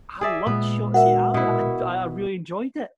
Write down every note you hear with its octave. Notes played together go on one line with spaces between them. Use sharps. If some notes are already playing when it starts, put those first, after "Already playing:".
G#4 D5 E5
A#2 G#3 B3
F#4 A#4 E5 F#5
B2 E4